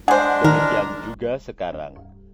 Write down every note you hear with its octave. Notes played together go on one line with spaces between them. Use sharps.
G#3 D4 G#4 C5 F#5
D#3 A#4